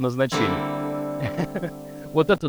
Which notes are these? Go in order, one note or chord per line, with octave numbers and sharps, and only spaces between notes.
D3 G3 A#3 C4 E4